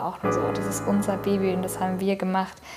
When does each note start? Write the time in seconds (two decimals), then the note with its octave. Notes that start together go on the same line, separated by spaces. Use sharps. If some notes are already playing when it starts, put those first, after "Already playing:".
0.23 A1 D4 G#4 B4 D6 D#6